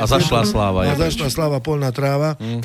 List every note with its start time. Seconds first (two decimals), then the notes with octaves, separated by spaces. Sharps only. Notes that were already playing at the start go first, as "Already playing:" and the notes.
0.09 C#3
0.20 D#3
0.32 E3
0.42 G#3
0.55 B3
0.66 A#3
0.78 A#3
0.89 C#4
1.01 B3
1.13 A#3
1.24 B3
1.36 C#4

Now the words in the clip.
A zašla sláva. A zašla sláva polná tráva, mm.